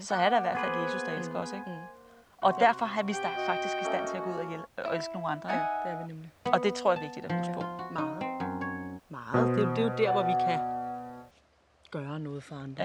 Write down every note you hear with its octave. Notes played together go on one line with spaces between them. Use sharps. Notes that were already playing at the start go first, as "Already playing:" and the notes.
A#3 F#5 D6
B3 G#4 B4 C5 D6 G#6
G#5
C3 F#4 C6
G4 G5
F#4 D#5
A3 A#3 C#4
E4
D#4 E5 F#5 G#5
B3
A5
F3
F4
F#4
D#4
C4
F#2
C#5
B2 C5 D#6
D5 F#5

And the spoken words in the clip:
så er der i hvert fald Jesus, der elsker os, ikke? Mm. Og derfor har vi faktisk i stand til at gå ud og, hjælpe, og elske nogle andre, ikke? Ja, det er vi nemlig. Og det tror jeg er vigtigt at huske Ja. på. Meget. Meget. Det er, mm. det er jo der, hvor vi kan gøre noget for andre.